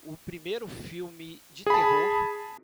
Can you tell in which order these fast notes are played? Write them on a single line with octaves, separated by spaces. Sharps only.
G#4 B5 A5